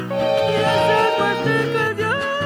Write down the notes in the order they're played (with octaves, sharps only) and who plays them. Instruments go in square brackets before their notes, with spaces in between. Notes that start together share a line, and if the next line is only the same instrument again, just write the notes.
[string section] A4 D#5 G5 [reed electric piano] C#5
[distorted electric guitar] A#4
[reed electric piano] C#3